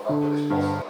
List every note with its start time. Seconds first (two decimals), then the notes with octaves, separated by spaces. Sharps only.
0.09 D3
0.50 G2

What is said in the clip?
ho fatto l'esposto alla